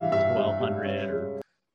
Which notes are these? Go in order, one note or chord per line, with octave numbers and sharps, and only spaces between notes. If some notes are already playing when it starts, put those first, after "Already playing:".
Already playing: G2 E3 G3 E5 F5
G2 E5
G2
G3
C#4
G#3